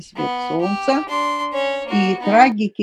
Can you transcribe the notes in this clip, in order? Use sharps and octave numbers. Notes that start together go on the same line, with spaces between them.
B3
G4
D4 C6
C#4 C#5
A#3 F#4
B3 D#4